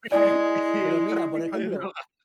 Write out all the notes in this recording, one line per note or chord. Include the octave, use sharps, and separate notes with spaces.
G#3 E4 D5